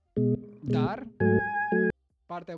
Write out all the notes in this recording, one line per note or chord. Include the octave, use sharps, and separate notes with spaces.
B2 G#3
B2 G#3
G#2 F#3 A3 G#5
F#3 A3